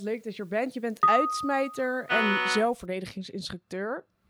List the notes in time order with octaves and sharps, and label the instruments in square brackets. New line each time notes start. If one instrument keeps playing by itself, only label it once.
[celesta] D#6
[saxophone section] F#3 B3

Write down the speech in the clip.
leuk dat je er bent. Je bent uitsmijter en zelfverdedigingsinstructeur.